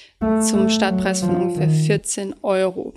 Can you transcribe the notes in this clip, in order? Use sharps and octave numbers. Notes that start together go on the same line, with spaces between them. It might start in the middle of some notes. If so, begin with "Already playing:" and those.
A3
A3
F#3
F3
D#3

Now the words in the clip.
zum Startpreis von ungefähr 14 Euro.